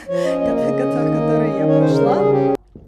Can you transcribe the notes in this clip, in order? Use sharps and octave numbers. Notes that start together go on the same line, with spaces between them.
F3 C#5
C#4 D#5
A#3 D#5
C#3 D#5
C#4
D#3
A#3
D#3
C#4
D#3
C#4 C#5
C#3 C5
A#4
G3 G#4
C#3 G#4
C#4 G4